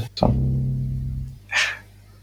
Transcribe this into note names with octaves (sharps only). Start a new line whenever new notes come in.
F#1 C2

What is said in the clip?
Liksom.